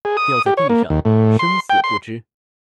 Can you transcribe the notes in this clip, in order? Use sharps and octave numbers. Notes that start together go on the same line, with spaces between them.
G#4
D#6
G4
C#5
A#3
D#2
A2
C6
G5
C6